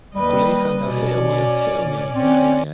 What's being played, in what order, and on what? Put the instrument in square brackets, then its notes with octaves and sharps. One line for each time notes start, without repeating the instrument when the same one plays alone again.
[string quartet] D#2 B4 D#5 [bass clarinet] G3
[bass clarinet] B2 [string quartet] C#4 D5
[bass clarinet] C4 [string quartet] C#4 D5